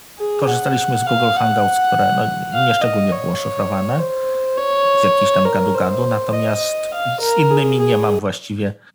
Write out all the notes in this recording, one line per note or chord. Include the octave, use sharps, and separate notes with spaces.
G#4
F#5
F5
F#5
F5
D#5
C#5
C5
C#5
A#4
C5
D#5
F5
A#4
G#4
G#4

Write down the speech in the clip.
Korzystaliśmy z Google Hangouts, które no, nieszczególnie było szyfrowane, z jakiś tam gadu-gadu, natomiast z innymi nie mam właściwie